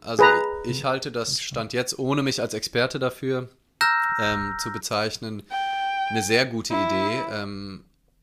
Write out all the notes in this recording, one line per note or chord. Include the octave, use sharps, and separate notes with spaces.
G#4 B4 A#5
A#5 E6 F6 G6 A#6
G5
E4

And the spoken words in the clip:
Also ich hm. halte das Stand jetzt, ohne mich als Experte dafür ähm, zu bezeichnen, eine sehr gute Idee. Ähm,